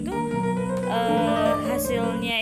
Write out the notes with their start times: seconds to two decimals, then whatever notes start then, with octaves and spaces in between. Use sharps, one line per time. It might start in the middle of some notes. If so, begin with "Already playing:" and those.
Already playing: D#3 G3 A#3 D4
0.12 A#4
0.31 B2 F#3 B3 A#4
0.43 A#4
0.57 B4
0.69 C5
0.83 B4
0.96 A4
1.08 G2 E3 A3 D4 A#4
1.17 B4
1.27 D5
1.36 D#5
1.46 D5
1.65 C#5
1.84 C2 A#2 F#3 A3 C#4 C5
2.03 B4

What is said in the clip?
tuh eh hasilnya